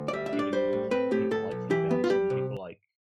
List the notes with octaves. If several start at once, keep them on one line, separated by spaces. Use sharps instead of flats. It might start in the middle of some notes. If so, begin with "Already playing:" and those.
Already playing: D2
D5
G3 E5
E5
D4
D5
G3 C5
A2
C4 B4
A2 G4
A2 A4
B1
E3 G4
B3
F4
G3 G4
C3